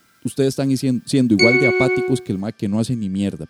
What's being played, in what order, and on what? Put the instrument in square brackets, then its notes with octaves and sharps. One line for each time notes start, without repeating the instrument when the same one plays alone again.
[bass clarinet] F#4 [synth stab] C#7